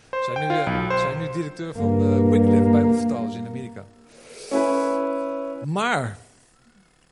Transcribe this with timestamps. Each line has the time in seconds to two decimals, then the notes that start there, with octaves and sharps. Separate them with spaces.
0.13 C5
0.36 G5
0.50 F4
0.67 B1
0.90 C5
1.79 G2 A#3
4.51 C#4 E4 B4